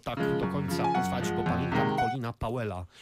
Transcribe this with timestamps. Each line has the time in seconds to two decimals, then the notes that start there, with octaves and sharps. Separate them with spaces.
0.17 C#3 F3 G#3
0.43 F#2
0.68 C#3 F3
0.84 G#5
0.94 F#2 F#5
1.20 F3 G#3
1.46 F2
1.72 C3 D#3 G#3
1.98 F#5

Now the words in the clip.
tak do końca ufać, bo pamiętam Colina Powella,